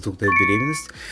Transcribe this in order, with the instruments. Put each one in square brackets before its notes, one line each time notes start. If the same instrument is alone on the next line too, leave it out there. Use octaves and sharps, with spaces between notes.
[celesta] A6
C#6
D7
C#7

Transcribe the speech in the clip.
двух дает беременность.